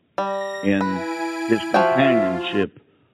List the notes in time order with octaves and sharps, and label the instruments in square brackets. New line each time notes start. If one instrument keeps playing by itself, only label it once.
[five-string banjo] G3 [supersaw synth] A#6
[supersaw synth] E4 G#5 D7 [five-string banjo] B4
[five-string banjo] F3 F#4 G5 [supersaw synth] F4 [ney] E5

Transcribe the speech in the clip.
in his companionship